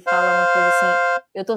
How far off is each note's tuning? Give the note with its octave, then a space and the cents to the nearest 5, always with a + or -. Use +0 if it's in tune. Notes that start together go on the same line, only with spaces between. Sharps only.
C5 +0 F5 +0